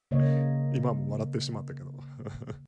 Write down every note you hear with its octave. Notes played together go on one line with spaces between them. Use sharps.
C#3 A#3 C#5 D#5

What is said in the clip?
今も笑ってしまったけど。